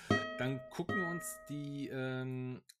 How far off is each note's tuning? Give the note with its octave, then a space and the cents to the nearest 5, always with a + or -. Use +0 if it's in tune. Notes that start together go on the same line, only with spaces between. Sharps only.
D#5 +40
D#5 +25